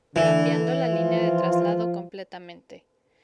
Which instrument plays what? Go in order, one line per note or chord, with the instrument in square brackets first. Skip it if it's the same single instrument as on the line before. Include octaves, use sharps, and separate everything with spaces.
[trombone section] D3 [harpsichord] E3
[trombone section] F3 F4